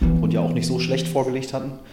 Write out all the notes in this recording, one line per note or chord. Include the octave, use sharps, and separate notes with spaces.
E3 B3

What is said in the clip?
und ja auch nicht so schlecht vorgelegt hatten.